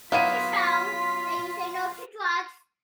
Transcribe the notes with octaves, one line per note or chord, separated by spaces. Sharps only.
F#3 B3 E4 F4 F5 B6 D#7